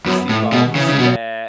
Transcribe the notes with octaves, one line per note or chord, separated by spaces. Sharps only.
F#2 B3
A2 A3
B2 G#3
D#3
C#3 E3
C#3 G#3
B2 F#3